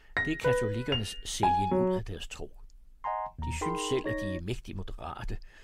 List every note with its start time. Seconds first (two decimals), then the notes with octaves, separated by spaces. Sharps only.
0.17 A#6
0.44 B4
0.92 F7
1.43 G#5
1.71 F#3
3.04 D#5 F#5 G#5 A#5 C6
3.39 D#2 A#5
3.61 D#4 G#4 A#4 G5 B5 C6
4.04 D#4 C#5 A#6